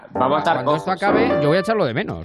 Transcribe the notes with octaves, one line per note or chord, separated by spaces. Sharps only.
G2
F#2 D#3 G#3 C4 C#4 F4
D5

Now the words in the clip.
vamos a estar cuando esto acabe, yo voy a echarlo de menos.